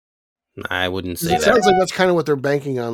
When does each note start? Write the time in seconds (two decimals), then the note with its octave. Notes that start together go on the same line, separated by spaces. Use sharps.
1.30 F#5
1.37 A#4
1.45 C#5
1.53 D#5
1.60 F#5